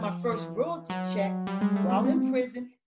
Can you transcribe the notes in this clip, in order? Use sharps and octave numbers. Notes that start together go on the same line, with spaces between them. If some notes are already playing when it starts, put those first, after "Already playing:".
Already playing: F3
E3
F#3
G3
G#3
A3
B3
C4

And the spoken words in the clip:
my first royalty check, while in prison,